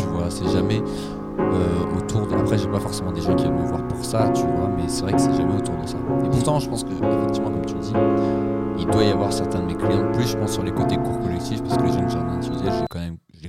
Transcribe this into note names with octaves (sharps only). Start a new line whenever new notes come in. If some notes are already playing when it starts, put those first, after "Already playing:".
Already playing: G#1 G#2 G#3 C#4 F#4
G#1 G#2 G#3 C#4 F#4
G#1 G#2 G#3 C#4 F#4
G#1 G#2 G#3 C#4 F#4
C#2 B2 F#3 C#4 F4
C#2 B2 F#3 C#4 F4
C#2 B2 F#3 C#4 F4
C#2 B2 F#3 C#4 F4
A2 F3 G#3 C#4 F4
A2 F3 G#3 C#4 F4
A2 F3 G#3 C#4 F4
A2 F3 G#3 C#4 F4
C#2 B2 A3 F4
C#2 B2 A3 F4
B2 A3 F4